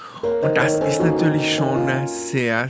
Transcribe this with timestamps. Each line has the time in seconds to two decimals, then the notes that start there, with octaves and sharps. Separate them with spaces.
0.23 A#3 A#4 C#5
0.42 D#3 C5 D#5
0.61 D#3 A#4 C#5
0.74 A#4
0.81 C#4 A4 C5
1.00 A#3 D#4 F#4
1.19 D#3
1.38 D#3
1.57 C#4
1.76 A#3 F4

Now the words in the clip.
Und das ist natürlich schon eine sehr,